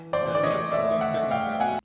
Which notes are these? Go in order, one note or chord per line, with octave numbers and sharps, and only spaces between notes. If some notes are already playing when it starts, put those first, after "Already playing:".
Already playing: E3
C5 D5
E3
D5
C#5 D#5
A3 D5 E5
E5 F#5
A3
F5 G5
B2 F#5 G#5